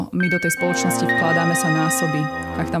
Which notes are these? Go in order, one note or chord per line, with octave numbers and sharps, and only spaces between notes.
G6 C#7
A#2 C4
D#6 A#6
E2